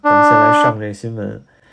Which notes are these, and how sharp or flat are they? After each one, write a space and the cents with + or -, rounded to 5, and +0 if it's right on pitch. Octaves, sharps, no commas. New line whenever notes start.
D4 +10